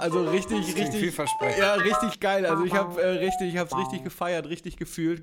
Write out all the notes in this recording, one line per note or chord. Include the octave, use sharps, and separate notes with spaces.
E4 A#4 B4 C6
F#4 D#5 B5 D6
D#4 G#5
A4 F5
A5
G#4 D5 G#5 C7
E6 F6 G#6 D7 D#7 F7
D6 G#6 A#6
D#5 F#5 C6 D#6 E6
G3
F3
C#5
F#5
C3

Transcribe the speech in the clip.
Also richtig, klingt richtig. vielversprechend. Ja, richtig geil. Also ich habe äh, richtig, ich hab's richtig gefeiert, richtig gefühlt.